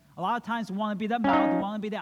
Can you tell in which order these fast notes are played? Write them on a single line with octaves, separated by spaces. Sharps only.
C#4 F5 D#4